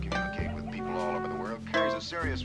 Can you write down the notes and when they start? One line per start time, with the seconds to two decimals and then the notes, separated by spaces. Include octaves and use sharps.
0.12 D5 G5
0.79 F#4
1.74 E4 C5 C#6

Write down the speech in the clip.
communicate with people all over the world carries a serious